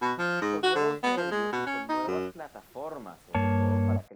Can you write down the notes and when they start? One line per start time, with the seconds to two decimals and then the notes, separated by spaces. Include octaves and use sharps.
0.01 B2
0.18 F3
0.41 G#2
0.63 F#4
0.75 D3
1.03 B3
1.17 F3
1.31 G#3
1.53 B2
1.66 C#4
1.89 D#4
2.08 F#2
3.35 G2 A#3 C#5 A5